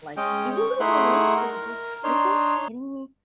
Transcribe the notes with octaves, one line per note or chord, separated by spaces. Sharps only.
G#3 C#4 D#5 G5
C#6
A3 D#4 E4 G#4 F#5 C6
A#4
D4 D#4 C#5 C6